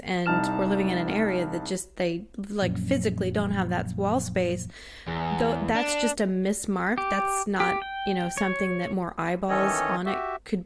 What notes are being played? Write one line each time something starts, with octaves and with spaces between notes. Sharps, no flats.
C2 D#4 A5 F6 E7
A#1 F#2
E2
D4
G4
G4
G5
C#5
D#3 E3 C#4 A4 C#5 D#5
F#4 G4 E5